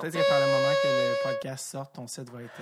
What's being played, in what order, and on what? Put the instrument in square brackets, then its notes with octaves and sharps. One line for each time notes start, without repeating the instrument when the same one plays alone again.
[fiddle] C#5